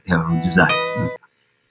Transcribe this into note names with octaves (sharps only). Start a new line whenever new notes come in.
E3 F#5
B4 D#5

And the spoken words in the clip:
é o design. Né?